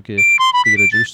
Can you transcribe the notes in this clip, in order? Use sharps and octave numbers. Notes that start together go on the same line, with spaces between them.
D7
C6
B5
B6
D7
A6